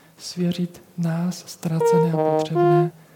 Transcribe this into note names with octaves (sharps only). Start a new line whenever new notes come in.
A#4
D#3
F4